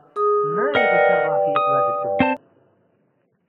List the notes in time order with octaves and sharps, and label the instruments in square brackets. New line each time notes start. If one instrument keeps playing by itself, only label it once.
[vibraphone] G#4 D#6
[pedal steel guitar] A#4 D#5 F#5 [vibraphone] B4 D5 G5
[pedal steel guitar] D#6
C4 C5 A5